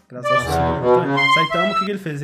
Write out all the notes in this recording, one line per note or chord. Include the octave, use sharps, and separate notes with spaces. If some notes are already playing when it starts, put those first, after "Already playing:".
D5
E2
B2
C#3
C6
E5
E6